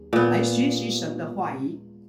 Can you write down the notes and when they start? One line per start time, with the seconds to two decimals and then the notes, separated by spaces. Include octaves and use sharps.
0.13 A#2 B3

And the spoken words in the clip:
来学习神的话语，